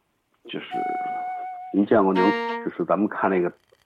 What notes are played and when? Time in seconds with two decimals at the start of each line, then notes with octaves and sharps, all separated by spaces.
0.72 F#5
2.15 A#3 A#5